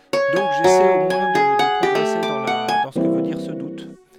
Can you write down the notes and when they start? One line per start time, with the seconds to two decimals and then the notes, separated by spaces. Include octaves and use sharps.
0.13 C#5
0.36 G#5
0.64 F#3
1.10 G#5
1.35 G#4
1.59 F#5
1.83 G4
1.95 A3
2.23 D6
2.47 F#5
2.68 G#5
2.96 E3 G3 A#3 C4 E4